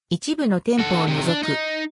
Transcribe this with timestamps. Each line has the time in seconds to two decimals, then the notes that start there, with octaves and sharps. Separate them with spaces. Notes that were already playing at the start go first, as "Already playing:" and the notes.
0.79 F#4 A4
1.08 C3 D#3
1.27 D4
1.43 D#4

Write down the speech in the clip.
一部の店舗を除く。